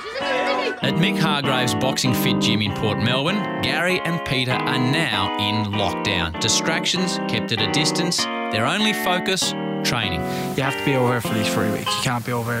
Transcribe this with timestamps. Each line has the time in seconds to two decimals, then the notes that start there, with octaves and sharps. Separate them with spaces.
0.21 B3 D4 F#4 B4 E5
0.82 E3 G3 A#3 D#4
1.44 E3 A3 D4 F#4
2.05 D3 G3 C4 D#4
2.66 C#3 E3 G3 C4
3.28 D#3 F#3 A3 C4 F4
3.89 G#3 C#4 F4
4.50 D#3 G#3 B3 E4 G#4
5.13 B3 D#4 G#4 B4
5.73 F3 A#3 D#4 G4 B4
6.34 D#3 F#3 A3 D4
6.95 E3 G3 C4 D#4
7.57 D#3 F#3 B3 D4 G4
8.18 A#3 C#4 F4 A#4 D#5
8.80 A3 D4 F#4
9.42 D#3 G3 A#3 C#4
10.02 C#3 F#3 B3 E4
10.64 D4 G4 A#4
11.25 F3 A3 C4
11.86 G#4 C5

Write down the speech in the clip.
It's just gonna go in the nose. At Mick Hargrave's Boxing Fit gym in Port Melbourne, Gary and Peter are now in lockdown. Distractions kept at a distance, their only focus training. You have to be over for at least three weeks. You can't be over.